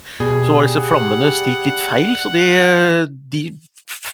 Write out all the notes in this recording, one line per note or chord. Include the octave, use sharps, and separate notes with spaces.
B2 G3 G#4
F#5